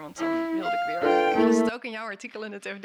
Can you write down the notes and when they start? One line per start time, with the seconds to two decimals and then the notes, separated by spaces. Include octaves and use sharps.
0.17 E4
0.63 F5
1.02 D4 F4 A4 B4 G5
1.35 A3 A#3 E4 A#4